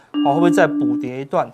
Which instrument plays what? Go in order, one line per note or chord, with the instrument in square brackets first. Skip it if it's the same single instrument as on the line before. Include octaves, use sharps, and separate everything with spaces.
[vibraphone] D4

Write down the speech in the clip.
好，会不会再补跌一段？